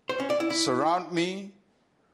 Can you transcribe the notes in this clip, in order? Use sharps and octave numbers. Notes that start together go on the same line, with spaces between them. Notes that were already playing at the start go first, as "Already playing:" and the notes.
C5
C#4
D5
E4
E4